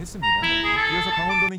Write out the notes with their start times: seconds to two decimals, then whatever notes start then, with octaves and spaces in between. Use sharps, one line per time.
0.23 A#5
0.43 E4
0.64 G#4
0.77 A4
1.12 A5
1.30 D6